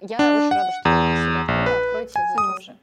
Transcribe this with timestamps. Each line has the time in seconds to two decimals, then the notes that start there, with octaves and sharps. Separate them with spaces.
0.19 D4
0.51 F#5
0.85 E2
1.48 A#1
1.66 B4
2.16 G#5
2.38 D#6